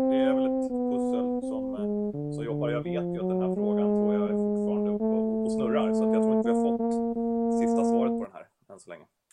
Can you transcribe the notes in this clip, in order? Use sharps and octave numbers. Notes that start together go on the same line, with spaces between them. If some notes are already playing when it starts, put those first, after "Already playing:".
Already playing: C4
B3
C4
G#3
D3
D3
F3
F#3
G#3
G#3
A3
A#3
A#3
A#3